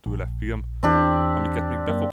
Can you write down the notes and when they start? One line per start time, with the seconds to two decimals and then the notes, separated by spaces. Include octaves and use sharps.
0.06 A#1
0.83 E2 E3 C4 D4 G4
1.87 F#2 A#3